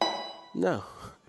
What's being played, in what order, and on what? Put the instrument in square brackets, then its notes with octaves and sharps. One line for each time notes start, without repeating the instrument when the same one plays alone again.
[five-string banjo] B5